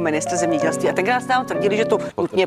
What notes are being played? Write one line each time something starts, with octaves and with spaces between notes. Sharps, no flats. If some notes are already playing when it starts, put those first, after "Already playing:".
Already playing: A2 F#3 A3 D5
C#5
F5
D5
C#5
C#3 F#3 B3 C#5
C#3 F3 B3 D5
D5